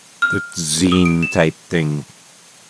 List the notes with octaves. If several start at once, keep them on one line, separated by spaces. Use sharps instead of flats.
F6
D#6
D7
E7